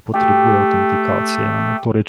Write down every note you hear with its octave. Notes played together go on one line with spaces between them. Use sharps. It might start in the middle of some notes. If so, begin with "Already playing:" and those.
A3 G4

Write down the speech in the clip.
potrebuje autentikacije. Ne. Torej,